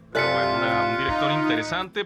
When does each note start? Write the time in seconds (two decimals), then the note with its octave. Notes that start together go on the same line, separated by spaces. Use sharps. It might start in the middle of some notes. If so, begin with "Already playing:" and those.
0.15 C3 F4 A4 D5 G#5 F#6 B6 C#7
1.08 D#4